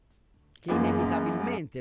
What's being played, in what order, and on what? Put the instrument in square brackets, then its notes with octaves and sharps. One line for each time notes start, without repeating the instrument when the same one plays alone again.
[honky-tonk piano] F#2 G#3 A#3 B3